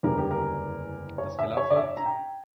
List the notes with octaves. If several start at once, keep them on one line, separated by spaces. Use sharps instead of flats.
F#1 E2 D3 G3 B3 A#4
G4
A#4
C#5
E5
C#5
D5
E5
A#5
G5